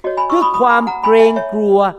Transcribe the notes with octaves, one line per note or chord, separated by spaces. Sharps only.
F#4 C#5 D#5
G#5 B5
C#6 E6
B5 D#6
B5 D#6
G#5 B5
F#5 A#5
G#5 B5
E5 G#5
C#5 E5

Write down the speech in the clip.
ด้วยความเกรงกลัว